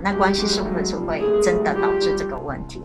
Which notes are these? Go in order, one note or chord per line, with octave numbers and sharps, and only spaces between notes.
F#3 G#3 G4
F#3 G#3
G3 A3
F#3 G#3
F3 G3
G3 A3 G#4
G#3 A#3
G3 A3
F#3 G#3
F3 G3 G4
F3 G3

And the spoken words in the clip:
那关系是否是会真的导致这个问题？